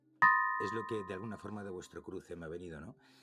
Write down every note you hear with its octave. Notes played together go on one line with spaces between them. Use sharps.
B5 C6 D#6 A6 A#6